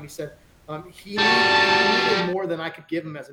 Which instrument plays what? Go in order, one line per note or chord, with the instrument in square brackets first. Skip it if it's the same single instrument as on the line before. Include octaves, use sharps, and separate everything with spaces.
[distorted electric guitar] G3 F#4 [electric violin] A5